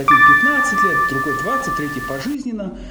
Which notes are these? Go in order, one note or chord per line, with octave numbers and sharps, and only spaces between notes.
D6 A6